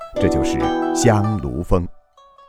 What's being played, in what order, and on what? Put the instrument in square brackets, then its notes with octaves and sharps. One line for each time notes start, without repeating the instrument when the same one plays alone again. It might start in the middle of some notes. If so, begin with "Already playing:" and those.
[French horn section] B3 E4 F#4 [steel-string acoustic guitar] D4
[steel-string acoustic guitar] E3 G5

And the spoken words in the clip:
这就是香炉峰。